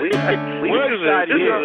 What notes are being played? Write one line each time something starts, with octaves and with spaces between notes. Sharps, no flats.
D3 A3 C#4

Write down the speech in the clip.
We, we, We're this, is a, excited this, here.